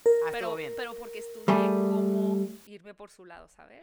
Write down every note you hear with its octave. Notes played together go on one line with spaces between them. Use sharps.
A#4
G3 A3 G#4